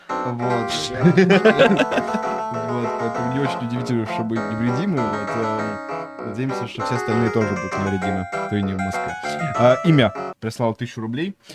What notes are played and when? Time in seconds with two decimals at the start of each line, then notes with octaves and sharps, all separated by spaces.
0.09 B1 C4 D4
0.40 A#2 G3
0.50 F4 G4
0.70 D#2
1.01 D#3 G3
1.32 A1 F#4 G#4
1.47 F4 G4
1.62 G2 D3 F3
1.77 A3 B3
1.92 F#2 G#3 A#3
2.08 A3 B3
2.23 C#3 F#3 A3 B3
2.38 A3
2.54 E2 A3
2.69 G#3
2.84 B2 G#3 A3
2.99 G#3 A#3
3.15 F2 A3 B3
3.45 C#3 F3 G#3
3.76 A#1
4.06 A2 F3
4.36 E2 C#4 D#4
4.67 B2 G3
4.97 D2 D4 E4
5.13 C#4 D#4
5.27 C#3 E3 C#4 D#4
5.43 D4 E4
5.58 E2 C#4 D#4
5.89 C#3 E3
6.19 B1
6.49 B2 G3
6.80 C#2 C4 D4
6.95 F#4 G#4
7.10 B2 F#3 F#4 G#4
7.25 G#4 A#4
7.41 D2 A#4 C5
7.56 C5 D5
7.72 C3 D#3 F#3 C5 D5
7.86 F#5 G#5
8.02 G#2 F5 G5
8.32 E3 G3 F5 G5
8.63 C#2
8.79 F5 G5
8.93 B2 F#3 F5 G5
9.08 F#5 G#5
9.24 D2 F5 G5
9.39 D#5 F5
9.54 D3 F#3 D5 E5
9.69 D5 E5
9.85 E2
10.15 C#3 F#3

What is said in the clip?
Вот. Вот, поэтому не очень удивительно, что мы невредимы. Вот. Надеемся, что все остальные тоже будут невредимы, кто и не в Москве. А, Имя прислал тысячу рублей